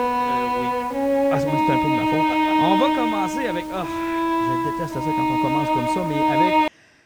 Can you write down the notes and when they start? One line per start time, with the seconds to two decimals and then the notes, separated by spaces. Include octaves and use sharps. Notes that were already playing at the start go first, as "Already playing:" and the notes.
Already playing: B3
0.93 C#4
1.50 D#4
3.79 E4
4.95 D#4
6.09 D#4